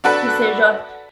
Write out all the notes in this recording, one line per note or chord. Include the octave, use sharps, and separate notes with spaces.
D4 F#4 A4 B4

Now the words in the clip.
que seja